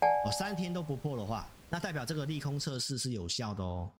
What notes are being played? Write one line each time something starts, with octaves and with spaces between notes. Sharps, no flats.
D5 F#5 G#5 A5